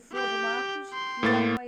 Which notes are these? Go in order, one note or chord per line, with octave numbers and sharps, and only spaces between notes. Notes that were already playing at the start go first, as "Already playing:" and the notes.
G4 G5
G5 C6
A2 A#3 A6